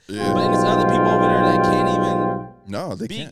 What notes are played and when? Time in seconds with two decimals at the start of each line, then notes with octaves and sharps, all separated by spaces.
0.19 B1 G#2 G3 F4 G5